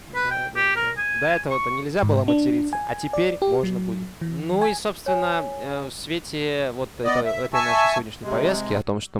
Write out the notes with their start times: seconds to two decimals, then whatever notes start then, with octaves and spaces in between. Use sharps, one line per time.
0.15 B4
0.31 G5
0.56 G4
0.76 A#4
0.98 G#5
1.51 C#6
2.03 G#2
2.28 D4
2.73 G#5
3.13 D5
3.42 G4
3.63 F#3
4.21 E3
4.62 G#5
5.06 C#5 G#5
7.05 B3 D5 D#5
7.25 E5
7.54 E5 G#5 A5 C#6 E6
8.23 C3 G#3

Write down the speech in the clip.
Да, да, да. До этого-то нельзя было материться, а теперь можно будет. Ну и, собственно, э, в свете вот это- этой нашей сегодняшней повестки о том, что